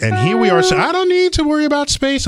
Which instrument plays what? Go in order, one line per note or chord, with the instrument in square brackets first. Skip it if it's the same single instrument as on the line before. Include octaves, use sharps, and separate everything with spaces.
[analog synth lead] F#4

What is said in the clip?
And here we are saying, I don't need to worry about space.